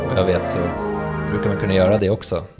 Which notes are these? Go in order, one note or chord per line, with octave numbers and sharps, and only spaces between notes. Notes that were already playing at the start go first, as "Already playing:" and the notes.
Already playing: F2 C#3 F3 A#3 D5
E5
D#2 D#3 G#3 A#4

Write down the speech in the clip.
Och jag vet så brukar man kunna göra det också.